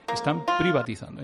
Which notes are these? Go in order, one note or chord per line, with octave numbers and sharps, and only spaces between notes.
A#3
F4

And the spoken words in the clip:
Están privatizando.